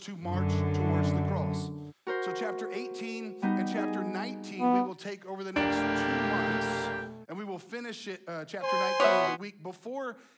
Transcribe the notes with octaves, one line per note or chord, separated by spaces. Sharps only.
F#2 D3
F#4 A#4 C5
G3 B3 D#4
D#4 G#4
B3
F1 B2 A3 A#3 D4 G4 G5 D7
C5 G#5 C6
B2 B3 C#5 E5